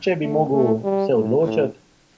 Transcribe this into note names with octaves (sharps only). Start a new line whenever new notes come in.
A3
A3
G3
A2
A2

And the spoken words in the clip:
če bi mogel se odločiti